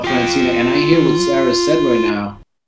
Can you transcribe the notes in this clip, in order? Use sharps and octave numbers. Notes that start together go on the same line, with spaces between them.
F4 G5